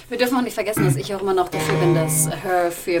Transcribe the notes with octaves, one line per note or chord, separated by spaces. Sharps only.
D#3
C3
D#3